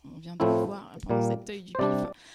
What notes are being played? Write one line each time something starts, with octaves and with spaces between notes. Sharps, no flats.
A2 F3 A3 C4 E4
A#2 G3 A#3
C5
C3 G3 D4 D5